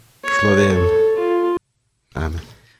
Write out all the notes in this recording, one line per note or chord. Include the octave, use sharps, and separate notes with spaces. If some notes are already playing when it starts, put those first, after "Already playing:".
C#5
A4
F4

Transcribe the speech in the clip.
šlovėjim. Amen.